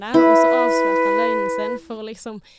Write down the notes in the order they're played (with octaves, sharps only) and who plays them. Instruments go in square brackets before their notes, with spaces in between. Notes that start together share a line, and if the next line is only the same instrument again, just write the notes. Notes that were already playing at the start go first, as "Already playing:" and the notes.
[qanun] E4 [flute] B4